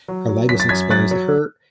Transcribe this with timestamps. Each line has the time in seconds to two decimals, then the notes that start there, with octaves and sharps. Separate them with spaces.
0.08 F#3
0.29 F#3
0.49 F#2 B6
0.60 A6
0.69 F#2 G#6 B6
0.90 F#2 F#6 A6
1.11 F#3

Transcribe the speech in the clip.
her leg was exposed. Her